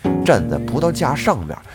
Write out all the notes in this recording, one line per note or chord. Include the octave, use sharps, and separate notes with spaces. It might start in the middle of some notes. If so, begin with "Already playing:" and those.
G#1 E2 F#3 C#4
C#2 A#2